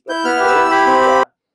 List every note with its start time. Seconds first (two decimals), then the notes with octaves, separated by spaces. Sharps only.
0.09 E4 G6
0.25 B3 F6
0.40 G4
0.47 E6
0.56 E4
0.71 G4 B5
0.86 C4
1.01 G4